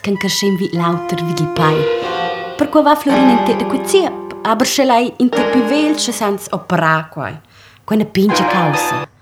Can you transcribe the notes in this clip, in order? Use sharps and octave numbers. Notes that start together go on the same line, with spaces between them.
B5
F4
F4 A#4 B4
F#4 G4 C5 F5
F3 G3 G#4
G#3 D4 A#4
D#4 F4 B4 G5 G#5 C6
D5 G#5
B4 A5 D#6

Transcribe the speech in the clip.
can cascem vit lauter vid il pai. Per qua va Florin in te de queziep, aber se lei in te pi velce sans opera quai. Quena pinche causa.